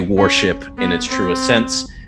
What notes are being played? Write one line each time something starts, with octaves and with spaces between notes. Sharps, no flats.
C#4
B3
C4